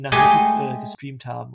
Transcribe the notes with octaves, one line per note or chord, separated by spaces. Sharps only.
G#3 A3 G4 D#5 G#5 C6